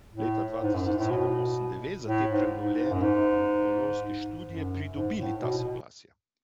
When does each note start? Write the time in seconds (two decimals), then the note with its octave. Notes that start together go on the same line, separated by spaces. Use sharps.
0.14 A2
0.62 G#2
0.74 F#2
0.86 G#2
0.98 A2
1.10 B2
2.06 A2
2.30 G#2
2.54 G#2
2.91 F#2
3.02 G#2
4.46 F#2
4.94 G#2
5.18 A2
5.42 B2
5.58 B2